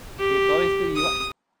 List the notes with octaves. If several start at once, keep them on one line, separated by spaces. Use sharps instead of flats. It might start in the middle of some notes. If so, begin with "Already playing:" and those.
G4
D#6